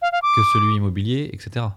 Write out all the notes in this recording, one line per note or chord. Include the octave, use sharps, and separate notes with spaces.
F5
F5
D6